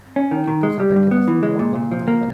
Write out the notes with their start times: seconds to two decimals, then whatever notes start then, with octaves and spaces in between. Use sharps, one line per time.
0.16 C#4
0.31 D#3
0.48 D#3
0.63 G#3
0.80 G3
0.96 G2
1.11 B3
1.28 E3
1.43 G#3
1.59 A#2
1.75 A#2
1.91 F3
2.08 A#3